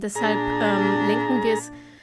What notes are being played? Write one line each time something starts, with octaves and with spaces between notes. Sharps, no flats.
A#2 D4 G#4 A#5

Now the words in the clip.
Deshalb ähm, lenken wir es